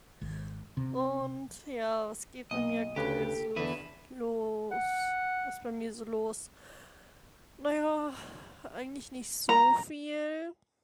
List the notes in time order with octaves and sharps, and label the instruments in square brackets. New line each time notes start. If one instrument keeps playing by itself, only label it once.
[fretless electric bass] G#1
C3
[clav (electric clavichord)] B1 [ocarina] A#3 [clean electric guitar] D#5
[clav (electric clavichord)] D2 C#3 B4 [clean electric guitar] G4 [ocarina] A4
[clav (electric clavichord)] E2 D3 [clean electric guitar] E4 B4
[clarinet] F#5
[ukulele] A#5